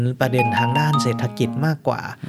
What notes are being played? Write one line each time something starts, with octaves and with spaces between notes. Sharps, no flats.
G#3
G#5
A#2
A#5
A#2
A#5
A#2 D#6
G#3
A#2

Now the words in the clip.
ประเด็นทางด้านเศรษฐกิจมากกว่า